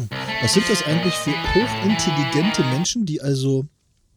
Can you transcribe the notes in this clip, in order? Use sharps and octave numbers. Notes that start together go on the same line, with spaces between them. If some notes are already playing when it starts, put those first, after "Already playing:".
C2
A3
F3
A#2
D#5
E3
A4
A2
E3
D#3